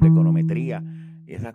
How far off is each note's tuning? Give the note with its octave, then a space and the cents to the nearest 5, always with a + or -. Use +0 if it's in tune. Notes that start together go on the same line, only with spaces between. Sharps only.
E3 -30